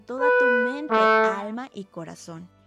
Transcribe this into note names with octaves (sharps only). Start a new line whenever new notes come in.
B4
A3